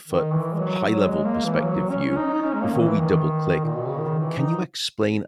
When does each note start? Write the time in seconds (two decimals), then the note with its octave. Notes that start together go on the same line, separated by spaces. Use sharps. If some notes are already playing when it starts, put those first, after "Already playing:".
0.08 D#3
0.33 E3
0.54 G#3
0.59 F#3
0.86 F#3
1.06 G#3
1.25 A#3
1.45 E3
1.64 F#3
1.90 C#4
2.11 C#4
2.16 D#4
2.33 D#4
2.42 C#4
2.54 G#3
2.62 A#3
2.73 D#3
2.81 E3
3.01 D#3
3.64 A#2
3.76 B2
3.88 C#3
3.99 D#3
4.19 E3
4.39 D#4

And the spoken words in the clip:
foot high level perspective view, before we double click, can you explain